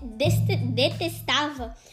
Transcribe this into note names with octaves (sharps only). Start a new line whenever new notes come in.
A2 D#3 F3 A3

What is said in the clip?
de, detestava